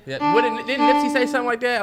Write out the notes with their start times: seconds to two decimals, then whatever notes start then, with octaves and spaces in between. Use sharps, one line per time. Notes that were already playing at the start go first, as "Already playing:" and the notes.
0.20 D4
0.78 D4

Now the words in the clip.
yeah. What did, didn't Nipsey say something like that?